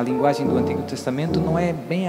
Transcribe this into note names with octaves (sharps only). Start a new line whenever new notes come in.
A4
A#4
F#2 D#3 A3
D#2 D#3 F#3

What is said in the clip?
linguagem do Antigo Testamento não é bem